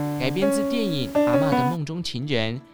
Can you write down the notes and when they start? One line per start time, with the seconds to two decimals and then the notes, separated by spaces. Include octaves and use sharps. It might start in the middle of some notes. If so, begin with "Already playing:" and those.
Already playing: D3
0.42 C#4
1.15 D4
1.33 C#4
1.52 B3